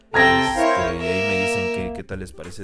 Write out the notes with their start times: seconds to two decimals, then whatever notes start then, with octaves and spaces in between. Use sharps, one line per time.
0.14 C3 C4 A4 G5 A#5 G#6 A#6
0.56 E4 A#4 C5 C#5 F5
0.99 A#3 A#4 E5